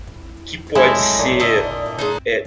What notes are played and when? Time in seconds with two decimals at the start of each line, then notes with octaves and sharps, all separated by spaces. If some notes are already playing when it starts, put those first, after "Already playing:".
0.75 F#3 G#3 A3 E4
1.19 A#2
1.40 D3 E4 D#5
1.99 G#3 D4 D#4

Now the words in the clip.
que pode ser é,